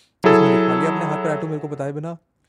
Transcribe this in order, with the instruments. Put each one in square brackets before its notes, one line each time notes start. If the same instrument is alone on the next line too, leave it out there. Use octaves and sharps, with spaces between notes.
[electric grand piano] F#3 E4 G#4 A4